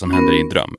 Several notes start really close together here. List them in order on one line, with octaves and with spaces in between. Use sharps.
C#4 F#4 B3 A#4